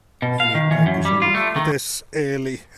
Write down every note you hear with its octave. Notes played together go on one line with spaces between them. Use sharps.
B2
F5
D#3
E3
F#2
G3
F4
A3
D#3